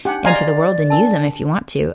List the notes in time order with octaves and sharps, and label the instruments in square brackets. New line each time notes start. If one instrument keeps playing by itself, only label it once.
[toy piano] D4 D#4 [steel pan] G4 F#5
[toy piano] G#4 D#5 C6 [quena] D5 [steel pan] F5 G#5 A#5
[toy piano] D4 A#4 A5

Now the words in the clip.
into the world and use them if you want to.